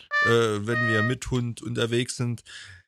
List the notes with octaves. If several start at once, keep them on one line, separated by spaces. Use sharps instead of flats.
D5
D#5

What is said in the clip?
äh, wenn wir mit Hund unterwegs sind.